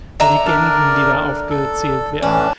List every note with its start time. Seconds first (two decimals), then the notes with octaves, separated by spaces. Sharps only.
0.20 D3 E5 A#5
0.46 D4 A#4 D5
1.50 A4
2.22 A2 E3 C#4 D4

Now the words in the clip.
Legenden, die da aufgezählt werden,